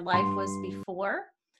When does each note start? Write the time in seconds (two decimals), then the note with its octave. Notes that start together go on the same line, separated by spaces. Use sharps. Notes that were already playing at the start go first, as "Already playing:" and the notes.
0.13 G2 C6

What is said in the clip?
life was before